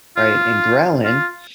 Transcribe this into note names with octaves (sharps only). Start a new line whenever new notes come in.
F4
F4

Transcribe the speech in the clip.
right? And ghrelin